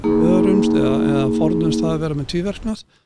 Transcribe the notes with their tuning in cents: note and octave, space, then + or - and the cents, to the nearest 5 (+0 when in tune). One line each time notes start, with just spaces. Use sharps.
A#3 -25 D#4 +30 G#4 +0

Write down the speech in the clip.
vörumst eða, eða forðumst það að vera með tvíverknað